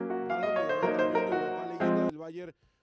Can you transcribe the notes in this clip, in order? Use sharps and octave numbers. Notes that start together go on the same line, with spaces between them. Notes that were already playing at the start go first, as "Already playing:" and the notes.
Already playing: F#3 A#3 C#4
F#4
F5
D#5
C#5
C5
F#3 A#3 D#4 A#4
C5
A#4
F#4
F3 G#3 C4